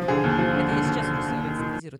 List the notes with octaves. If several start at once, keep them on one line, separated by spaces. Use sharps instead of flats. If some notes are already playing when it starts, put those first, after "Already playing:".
Already playing: F3
D3 G#4
D#2
F3
D3
D3
D#2
D3
D3
D#2
D#3
D#3